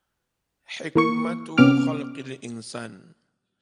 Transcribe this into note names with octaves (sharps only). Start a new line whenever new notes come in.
E3 A#3 C#6
C3 B3 C#4 D6 F6